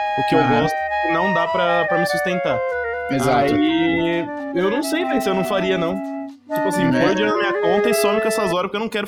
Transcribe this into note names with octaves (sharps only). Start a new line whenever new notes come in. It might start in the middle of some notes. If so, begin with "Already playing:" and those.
Already playing: D#5 G#5
G5
G#5
A#5
E5 B5
D#5 G#5
D5 G5
D5 F#5
C#5 F5
C5
B4
A#4
B4
G4
F#4
D#4
C#4
D4 E5
D5
C#4
C#5
D#4
D4
C#4 E5
C#4
C4
C4
B3
D4
C#4
D4 D#5
D5
D#4 C#5
C#5
F4 D5
G#4
D#5
G#4
D#5
E5
G#4
A4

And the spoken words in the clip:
O que uhum. eu gosto não dá pra, pra me sustentar. Exato. Aí eu não sei, velho, se eu não faria, não. Tipo assim, é. põe o dinheiro na minha conta e some com essas horas, porque eu não quero